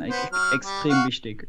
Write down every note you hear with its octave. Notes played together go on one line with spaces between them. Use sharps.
B3 C5
F#3 F6
G3
F#4 F5